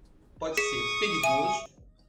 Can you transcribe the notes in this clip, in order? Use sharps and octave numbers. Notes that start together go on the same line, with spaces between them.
G#4 C#6 D#6 B6 C#7
E5 G#5 D#7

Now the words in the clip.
pode ser perigoso,